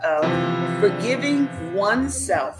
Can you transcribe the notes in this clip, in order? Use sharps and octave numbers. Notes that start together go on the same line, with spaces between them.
C3 E3 F3